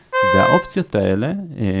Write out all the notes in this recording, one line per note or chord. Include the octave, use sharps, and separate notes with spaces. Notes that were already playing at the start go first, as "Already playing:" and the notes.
C5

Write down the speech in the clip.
והאופציות האלה,